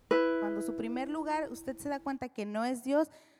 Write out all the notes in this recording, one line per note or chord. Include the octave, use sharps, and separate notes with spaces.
E4 B4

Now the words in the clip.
Cuando su primer lugar usted se da cuenta que no es Dios,